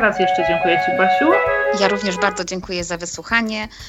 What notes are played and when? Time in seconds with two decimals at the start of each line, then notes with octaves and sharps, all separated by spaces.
0.13 C#5 F#5
0.36 E5 G#5
0.60 C#5 F#5
0.95 C#5 F#5
1.29 B4 E5
1.47 G#4 C#5
1.64 G#4
1.81 B4
1.99 B4
2.16 G#4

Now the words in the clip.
Raz jeszcze dziękuję Ci, Basiu. Ja również bardzo dziękuję za wysłuchanie.